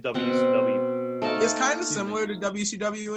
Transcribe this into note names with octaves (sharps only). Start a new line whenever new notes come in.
B2 C4 F#5
A3 A#3 D#4 A5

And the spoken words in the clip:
WCW. It's kind of similar to WCW